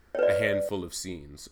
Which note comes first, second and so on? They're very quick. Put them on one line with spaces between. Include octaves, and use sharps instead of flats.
C#5 B4 D5